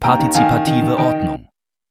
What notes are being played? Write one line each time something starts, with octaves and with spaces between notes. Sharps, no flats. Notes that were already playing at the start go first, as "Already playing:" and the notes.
D#2 G5 A#5
D#3
D#3 F5 G#5
D#3
D#3
D#3
D#3 D#5 G5